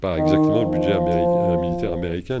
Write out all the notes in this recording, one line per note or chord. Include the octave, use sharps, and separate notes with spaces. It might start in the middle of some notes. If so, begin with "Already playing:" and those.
D#3
F3